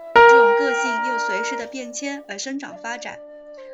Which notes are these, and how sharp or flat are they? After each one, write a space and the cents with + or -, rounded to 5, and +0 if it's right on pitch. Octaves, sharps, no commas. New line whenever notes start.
A#4 +10